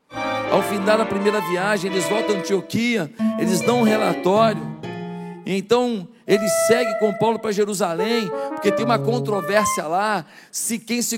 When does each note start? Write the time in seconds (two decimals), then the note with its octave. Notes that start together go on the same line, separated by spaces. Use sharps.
0.13 A1 C4 C#4 D#4 G5 D6
0.47 E4 F4 G4 A4 D5
0.81 G3 A#3 D4 F4 C#5
1.20 A4 A5 C6
1.59 E3
1.88 D#4 E4 B4 D5
3.19 A3
3.43 A#4 C#5
3.61 C#3 B4 D5
3.86 C#4 D4 F4 G4 G#4 D5
4.36 D2 D#3
4.83 F3 G#4
6.28 E5
7.98 A4
8.32 C#4
8.50 D#4
8.65 D5
8.78 C#3
9.33 D5
9.57 C6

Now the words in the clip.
Ao findar a primeira viagem, eles voltam a Antioquia, eles dão um relatório. Então, ele segue com Paulo para Jerusalém, porque tem uma controvérsia lá, se quem se